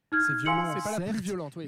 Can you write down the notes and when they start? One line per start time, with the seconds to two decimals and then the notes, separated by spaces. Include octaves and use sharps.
0.12 D#4 F6 G#6
0.46 F5 G#5 C6 E6 C#7 F#7